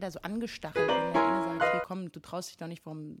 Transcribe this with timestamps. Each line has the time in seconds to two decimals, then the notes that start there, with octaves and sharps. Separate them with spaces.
0.76 G#4 B4
0.88 C4 B4 C5 D5 A#5 F#7
1.14 C#4 E4 A#4 G#5 C6
1.60 B4 D#5 F5 C6 F#6